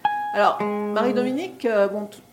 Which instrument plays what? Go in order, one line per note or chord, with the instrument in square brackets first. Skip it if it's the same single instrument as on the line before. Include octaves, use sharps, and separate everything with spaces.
[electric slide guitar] G#5
[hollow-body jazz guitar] G#3